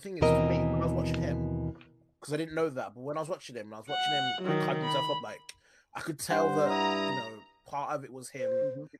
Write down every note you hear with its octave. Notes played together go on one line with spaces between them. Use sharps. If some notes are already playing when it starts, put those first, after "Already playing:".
D#2 B2 E3 C4 A#4 D#5
F#5
D#3 F#3
B5
G2 C5 F#5
E4 A#5 D#6
C5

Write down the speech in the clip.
thing is, for me, when I was watching him, because I didn't know that, but when I was watching him, I was watching him like hype himself up, like I could tell that you know part of it was him Mhm.